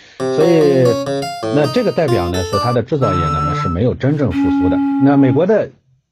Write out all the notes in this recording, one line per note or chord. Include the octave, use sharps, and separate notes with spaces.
C3
F#3
F3
C#4
C#3
F5
A2
D#4
F4
A4
D4
D3 E6
C#4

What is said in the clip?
所以。那这个代表呢，说它的制造业呢么是没有真正复苏的。那美国的